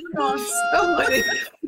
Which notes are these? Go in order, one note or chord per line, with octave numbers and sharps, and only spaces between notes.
G#4
F5
A#6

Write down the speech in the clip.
Nossa, eu falei,